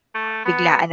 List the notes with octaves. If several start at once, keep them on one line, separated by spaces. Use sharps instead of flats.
A3
B3